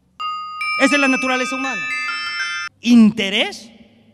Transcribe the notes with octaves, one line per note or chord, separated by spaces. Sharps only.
D#6
D7
D7
E7
G6
A6
C7
F6
F6
G6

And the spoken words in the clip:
Esa es la naturaleza humana. Interés